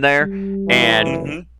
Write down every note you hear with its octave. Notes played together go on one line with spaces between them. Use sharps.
G3
E3
F#1